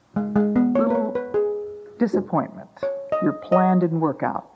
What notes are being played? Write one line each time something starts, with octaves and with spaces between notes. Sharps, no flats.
G#3
G#3
B3
C#5
B4
C#5
B4
G#4
C#5
D#5
D#5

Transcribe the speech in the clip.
Little disappointment. Your plan didn't work out.